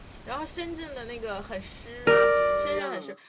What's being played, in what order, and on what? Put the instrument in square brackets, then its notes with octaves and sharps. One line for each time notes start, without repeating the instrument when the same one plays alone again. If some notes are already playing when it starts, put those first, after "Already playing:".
[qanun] A#4 [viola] D5